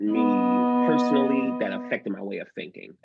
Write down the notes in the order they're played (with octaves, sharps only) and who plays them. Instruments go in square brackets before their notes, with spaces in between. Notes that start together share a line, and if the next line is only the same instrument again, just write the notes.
[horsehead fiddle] B3 D#5